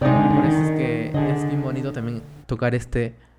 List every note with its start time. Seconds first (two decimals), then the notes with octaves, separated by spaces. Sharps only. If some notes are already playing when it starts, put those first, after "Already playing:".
0.01 C3 G#3 D#4 G4 D5
0.16 D3
0.30 D3
0.44 D#3
1.14 D3 D4 G#4 D#5